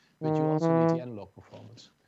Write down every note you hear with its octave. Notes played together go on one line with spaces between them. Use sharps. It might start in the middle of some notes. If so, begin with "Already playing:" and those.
D#3
E3